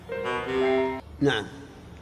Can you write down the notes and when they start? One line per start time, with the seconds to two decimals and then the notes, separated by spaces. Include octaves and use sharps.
0.09 A#4 C5
0.24 B2
0.47 C3
0.61 E5 G5 C7
0.78 A#5